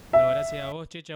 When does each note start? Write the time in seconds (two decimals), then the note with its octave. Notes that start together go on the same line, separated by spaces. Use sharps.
0.13 E5